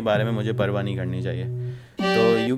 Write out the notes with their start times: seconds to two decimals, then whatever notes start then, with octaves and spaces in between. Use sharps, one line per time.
0.15 B2
1.99 F#3 G4 D5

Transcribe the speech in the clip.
बारे में मुझे परवाह नहीं करनी चाहिए। तो यू